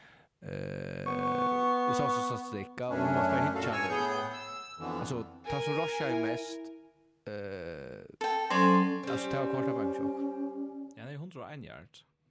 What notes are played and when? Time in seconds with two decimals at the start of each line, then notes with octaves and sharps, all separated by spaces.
1.06 B3 C#6
2.89 F#2 A3 C#4 D4
3.55 F#2 A#2 F#4 A4 F5
3.71 G2 C#5 G#5 C#6 E6
3.90 A2 B3 G#4 G6
4.33 E6
4.78 F2 B2 D3 E3
5.45 A#4 G#5
6.05 E4
8.21 A4 G5
8.50 F#3 C#4 A4 C5 D5 G#5
9.03 G3 C4 C#4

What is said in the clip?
eh så så så sticka och vi måste vara hitcha nu. Alltså han som rushar mest eh alltså det var quarterback chock. Ja, det är 101 yard.